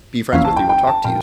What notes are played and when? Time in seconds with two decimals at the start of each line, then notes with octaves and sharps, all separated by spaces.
0.32 E2 E3 A#3 C#4 E4 F5
0.45 A5
0.56 G5
0.69 G5
0.87 A5
1.04 A#2 G5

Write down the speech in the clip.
be friends with you or talk to you.